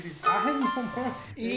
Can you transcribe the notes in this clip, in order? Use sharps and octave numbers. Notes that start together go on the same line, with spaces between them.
F#4 A4 D#6
D4 C6 F6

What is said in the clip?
dices, ay, no mames. Y